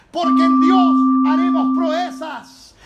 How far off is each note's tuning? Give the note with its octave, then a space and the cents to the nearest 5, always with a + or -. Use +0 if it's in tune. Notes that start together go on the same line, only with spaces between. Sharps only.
C4 +0 D6 +0